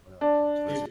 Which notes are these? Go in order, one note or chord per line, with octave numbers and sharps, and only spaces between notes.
D4